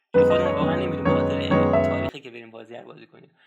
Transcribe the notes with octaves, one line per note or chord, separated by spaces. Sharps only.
F#2 D#3 G#3 B3 B4
D#5
C#5
F#2 D#3 G#3 B3
F#2 D#3 G#3 B3 C#5
F#2 D#3 G#3 B3 C#5
E5